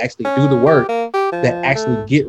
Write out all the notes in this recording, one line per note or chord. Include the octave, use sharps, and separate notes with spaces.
C#4
G4
A#3
G4
F3
A3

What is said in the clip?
actually do the work, that actually get